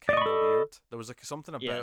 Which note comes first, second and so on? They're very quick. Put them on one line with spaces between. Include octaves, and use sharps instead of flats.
D5 D#5 C#6 B5 A4